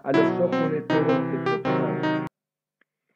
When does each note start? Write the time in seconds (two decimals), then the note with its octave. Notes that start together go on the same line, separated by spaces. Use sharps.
0.14 B2 F#3 E4
0.52 C4
0.90 C3 E3 D#4
1.09 C4
1.46 G4
1.65 C3 D#3 F#3 C4
2.03 D#4